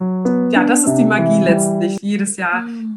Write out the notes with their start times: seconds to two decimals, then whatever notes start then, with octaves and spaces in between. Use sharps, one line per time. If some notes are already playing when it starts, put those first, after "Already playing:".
Already playing: F#3
0.25 B3
0.56 D4
0.87 C3
1.18 E3
1.49 G3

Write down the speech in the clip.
ja, das ist die Magie letztlich, jedes Jahr, mhm.